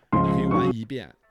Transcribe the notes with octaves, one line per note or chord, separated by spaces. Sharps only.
C#2 C#3 F3 C6
C#3 F#3 C#6